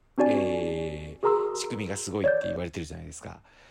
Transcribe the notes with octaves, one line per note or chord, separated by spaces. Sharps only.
C4 D4 F#4 D5 G#5
F#4 G#4 A#4 A#5 C6 E6
C#5 D5 G6